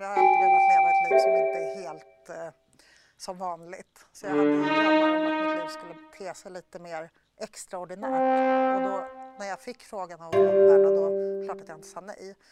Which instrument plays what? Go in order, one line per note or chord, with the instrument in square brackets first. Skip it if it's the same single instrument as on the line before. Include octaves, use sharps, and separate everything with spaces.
[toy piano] F#4 G#5 [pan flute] G5
[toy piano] G4 C#5 E5
[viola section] D3
D#4
D#4
[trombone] C4
[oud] G3 F4